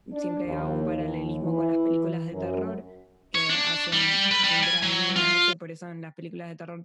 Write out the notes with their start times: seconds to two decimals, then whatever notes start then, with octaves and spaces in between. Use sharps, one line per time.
0.12 D4
0.46 D#2
0.85 D#2
1.42 E3
2.32 F#2
3.35 C#5
3.50 D4
3.93 G3
4.32 B4
4.44 G3
4.64 G#5
4.83 F#3
5.16 F4